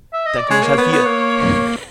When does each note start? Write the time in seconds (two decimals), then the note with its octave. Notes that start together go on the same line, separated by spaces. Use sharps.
0.13 E5
0.26 D#5
0.38 D5
0.49 G#3 C#5
0.64 A#3
0.78 B3
0.93 B3
1.06 A#3